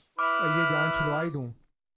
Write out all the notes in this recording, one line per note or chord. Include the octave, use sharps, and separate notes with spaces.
E4 B4 D6 F6